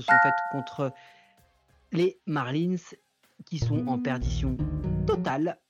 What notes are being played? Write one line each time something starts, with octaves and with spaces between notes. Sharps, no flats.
F5 A5 F6 F#6 G#6 A#6
A#2
B3
A#1 D#2
G#1 D2 D3 D#3
B1 G2 D#3 F#3
F3 F#3